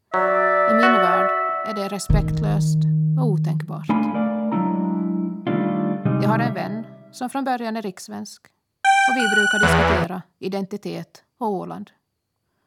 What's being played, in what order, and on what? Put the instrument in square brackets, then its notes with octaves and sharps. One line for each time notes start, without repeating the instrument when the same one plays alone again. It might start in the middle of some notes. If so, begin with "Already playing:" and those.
[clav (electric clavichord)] F#3 [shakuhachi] D5 [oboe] E5
[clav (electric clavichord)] F#4
[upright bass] D#3
[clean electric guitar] A3 D4 F5 G#5 B5
A3 A#4 D5 F5
F#3 G#3 D4 E4 A#5
D#3 G3 A3 D4 F4
C3 D#3 G3 G#3 D#4
E5
[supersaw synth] G5
F#6
E2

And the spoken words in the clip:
I min värld är det respektlöst och otänkbart. Jag har en vän som från början är rikssvensk och vi brukar diskutera identitet och Åland.